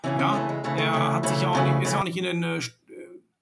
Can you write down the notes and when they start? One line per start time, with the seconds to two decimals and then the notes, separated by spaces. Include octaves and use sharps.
0.04 D2 C#3 E3 C#4
0.19 C#4
0.33 D2 C#3 E3 A3
0.49 G#3
0.64 D2 C#3 E3 A3
0.78 A3
0.93 D2 C#3 E3
1.23 D2 C#3 E3 A3
1.53 D2 C#3 E3
1.85 C#3 E3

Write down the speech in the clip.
Ja, er hat sich ja auch nicht, ist ja auch nicht in den äh,